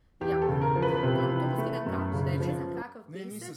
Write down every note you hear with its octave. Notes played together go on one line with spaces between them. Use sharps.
E2 G4
A4
C#3
A#4
F3
B4
C3
E3
A3
F#2
C#3
F3